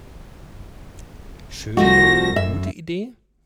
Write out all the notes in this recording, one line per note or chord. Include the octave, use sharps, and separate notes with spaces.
C2 F3 A3 F#4 A#6
F#2 E5